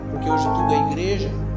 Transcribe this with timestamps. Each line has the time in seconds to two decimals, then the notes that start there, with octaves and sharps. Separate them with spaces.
0.15 G5
0.30 A#4
0.45 A3
0.59 G#5
0.74 A4